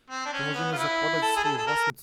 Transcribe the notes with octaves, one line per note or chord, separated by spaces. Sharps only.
C4
D4
C#4
B3
F4
E4
A4
G#4
A4
A4
A#4